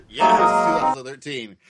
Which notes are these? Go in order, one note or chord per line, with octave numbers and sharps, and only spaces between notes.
F#3 G3 A3 A#3 D#4
F#3 G#3 A#3 G#4 A#4 D#5
C4 D#4